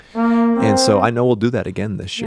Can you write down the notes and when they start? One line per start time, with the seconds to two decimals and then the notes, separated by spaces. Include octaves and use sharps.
0.16 A#3
0.56 C4